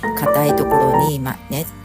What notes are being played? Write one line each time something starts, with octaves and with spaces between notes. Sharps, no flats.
A3 A#5 A#6
D5 D6
A2 G4 G5
A4 A5
F3 A#5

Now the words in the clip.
硬いところに、まね、